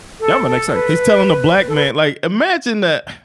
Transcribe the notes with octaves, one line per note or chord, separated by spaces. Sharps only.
A4
A4
B4
A4
B4